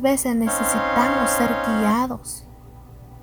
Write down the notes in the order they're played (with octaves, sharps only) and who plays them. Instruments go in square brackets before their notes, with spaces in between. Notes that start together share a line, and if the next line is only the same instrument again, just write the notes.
[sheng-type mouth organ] C4 C#4 D#4 C#5 F5 C6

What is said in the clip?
veces necesitamos ser guiados